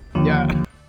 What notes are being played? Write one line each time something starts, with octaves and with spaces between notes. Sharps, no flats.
D#2 D3 F3